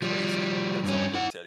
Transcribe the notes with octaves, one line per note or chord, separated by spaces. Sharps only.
F3 G3
G2 C#4
E4 F#5